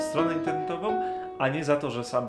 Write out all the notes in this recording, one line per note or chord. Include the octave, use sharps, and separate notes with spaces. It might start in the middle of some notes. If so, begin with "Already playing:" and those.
Already playing: D#4
E4
F#4
F#4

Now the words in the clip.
stronę internetową, a nie za to, że sam